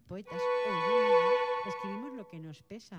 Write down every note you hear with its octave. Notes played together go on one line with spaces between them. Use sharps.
B4 A5 C#6